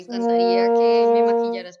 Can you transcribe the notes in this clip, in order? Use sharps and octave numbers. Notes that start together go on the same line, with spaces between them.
A#3